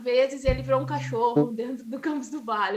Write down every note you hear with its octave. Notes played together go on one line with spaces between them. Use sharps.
C3
D3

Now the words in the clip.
vezes e ele virou um cachorro dentro do Campos do Vale.